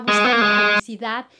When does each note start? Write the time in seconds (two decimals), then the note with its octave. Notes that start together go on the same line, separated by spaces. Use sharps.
0.08 G#3
0.25 B3
0.33 A#3
0.41 G#3